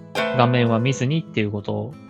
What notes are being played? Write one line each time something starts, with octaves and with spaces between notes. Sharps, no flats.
A3 B4 C5 G5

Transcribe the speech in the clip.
画面は見ずにっていうこと